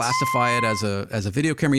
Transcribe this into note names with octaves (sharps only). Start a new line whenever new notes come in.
C6